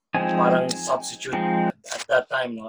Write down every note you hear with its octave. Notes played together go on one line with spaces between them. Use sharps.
F3 G#3 C4 D#4 G#5
F3 G#3 C4 D#4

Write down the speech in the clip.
parang substitute at, at that time, no?